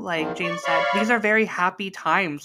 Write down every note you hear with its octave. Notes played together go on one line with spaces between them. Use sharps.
E2 D#3 F3
D5 C#6
C#5 D5 F5 B5 C#6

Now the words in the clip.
Like Jane said, these are very happy times.